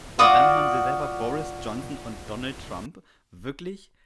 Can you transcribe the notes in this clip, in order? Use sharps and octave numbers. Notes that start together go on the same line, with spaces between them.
F4 F#4 D5 D#6